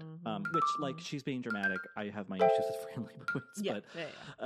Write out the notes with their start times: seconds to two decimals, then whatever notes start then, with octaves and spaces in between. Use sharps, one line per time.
0.45 F6
0.54 E6
0.62 D6
1.50 F6
1.63 G6
1.76 F6
2.40 A4 C5 E5 G5
3.28 F6